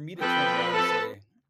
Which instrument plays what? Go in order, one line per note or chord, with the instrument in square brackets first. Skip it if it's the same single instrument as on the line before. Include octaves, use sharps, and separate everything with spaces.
[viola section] F3 C4 B4 [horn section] A4 G5
[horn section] A4